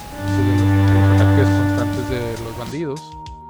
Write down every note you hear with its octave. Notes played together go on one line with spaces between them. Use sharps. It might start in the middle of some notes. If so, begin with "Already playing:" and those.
G2 D4